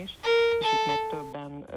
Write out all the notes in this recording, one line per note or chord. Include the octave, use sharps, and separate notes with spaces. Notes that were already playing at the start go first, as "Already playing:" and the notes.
A#4
A4